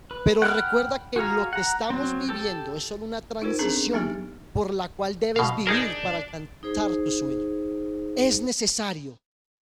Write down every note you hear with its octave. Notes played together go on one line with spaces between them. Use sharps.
B4
F#5 G5 B5 F6
F#4 G#4 F5 A#5
F#5 A#5
F#3 C4
G4 A4
D#4 F4 A#4 C5
B3 C4 D4 G#4 A4
D4
F#3 A#3 B3 D#4 G4
B2 F5
D4 D#4 G#4 A#4
D#4 G#4 C5